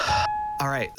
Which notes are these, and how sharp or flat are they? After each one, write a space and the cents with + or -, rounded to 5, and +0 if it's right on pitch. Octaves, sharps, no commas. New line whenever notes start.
G#5 +30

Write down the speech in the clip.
All right.